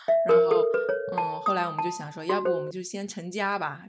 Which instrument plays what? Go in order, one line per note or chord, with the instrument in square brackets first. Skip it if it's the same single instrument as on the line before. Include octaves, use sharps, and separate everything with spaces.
[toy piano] E5
A#4
A4
B4
C#5
A5
D#6
A5
F#4
C5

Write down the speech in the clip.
然后。嗯，后来我们就想说，要不我们就先成家吧。